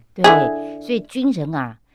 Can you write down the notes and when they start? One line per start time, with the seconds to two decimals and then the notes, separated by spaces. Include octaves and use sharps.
0.24 D3 E4 G#4